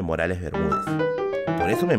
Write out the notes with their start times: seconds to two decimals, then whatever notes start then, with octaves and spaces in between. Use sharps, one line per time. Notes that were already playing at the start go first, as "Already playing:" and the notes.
0.54 G3
0.72 E6
0.87 D#3
0.99 B4
1.18 G4
1.33 C#5
1.47 E3
1.60 G5
1.73 F4